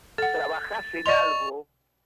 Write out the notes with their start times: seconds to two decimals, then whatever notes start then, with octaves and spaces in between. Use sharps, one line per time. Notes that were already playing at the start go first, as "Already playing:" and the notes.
0.18 A4 F#5 A6
1.06 D5 D#5 C6 C#6 F7